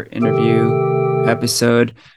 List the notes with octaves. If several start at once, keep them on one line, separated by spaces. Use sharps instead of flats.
C3 D#3 A3 G4 A4 G5